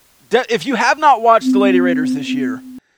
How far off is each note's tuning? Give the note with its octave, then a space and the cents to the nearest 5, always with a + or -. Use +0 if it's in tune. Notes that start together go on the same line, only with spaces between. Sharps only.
C4 -25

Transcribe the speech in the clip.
de- if you have not watched the Lady Raiders this year,